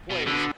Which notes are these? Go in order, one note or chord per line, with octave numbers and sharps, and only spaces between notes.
B2
B2 D3